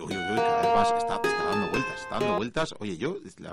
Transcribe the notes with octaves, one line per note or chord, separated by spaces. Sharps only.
F#5
A#3
A#3
G#4
A5
C5
G#3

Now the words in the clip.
uy, uy, cada vez más está, está dando vueltas, está dando vueltas, oye, yo la